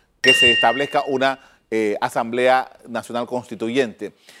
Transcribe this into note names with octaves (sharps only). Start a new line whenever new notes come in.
A#6 F7